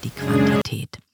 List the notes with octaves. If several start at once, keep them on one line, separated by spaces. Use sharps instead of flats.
F#2 C#3 G#3 D4 G#4